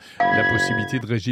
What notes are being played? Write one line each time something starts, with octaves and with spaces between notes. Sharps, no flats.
F#1 F5 B5 G#6